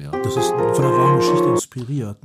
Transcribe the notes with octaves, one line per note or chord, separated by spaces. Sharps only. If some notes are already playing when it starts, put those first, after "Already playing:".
C4 G4
F3 G#4
F3 A#4
D#4 C5
F3 C5
D#4 C#5